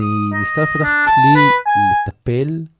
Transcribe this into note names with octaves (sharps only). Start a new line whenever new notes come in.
D#6
D#5
D4
A5
B4
G#5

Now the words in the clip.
היא ניסתה לפתח כלי לטפל